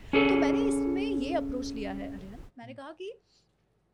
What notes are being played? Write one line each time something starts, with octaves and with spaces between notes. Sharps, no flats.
C#4 G#4 A4